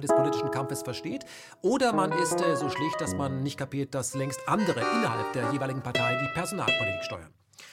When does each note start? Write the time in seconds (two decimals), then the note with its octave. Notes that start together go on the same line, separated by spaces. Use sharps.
0.09 E4 G#4 E5
1.93 D#3
2.11 B4
2.31 F3
2.42 C#5
2.61 F#4
2.76 B5
2.93 D#5
3.07 F#2
4.13 C5
4.58 B4 C5 A#5 C6 G6
4.81 D4 F#4 G4 G5 D#6 F6
5.14 G4 A#4 A#5
5.42 C#4 D4 G4 A#4
5.95 E5
6.68 E5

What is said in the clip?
des politischen Kampfes versteht. Oder man ist äh, so schlicht, dass man nicht kapiert, dass längst andere innerhalb der jeweiligen Partei die Personalpolitik steuern.